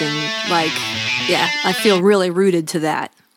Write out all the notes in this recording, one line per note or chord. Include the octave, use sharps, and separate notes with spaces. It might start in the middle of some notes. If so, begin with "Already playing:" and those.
Already playing: A3
G#3
C#3
B2
A2
A2
B2
B2
E3
D4
B3
A3
G#3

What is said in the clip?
And like, yeah, I feel really rooted to that.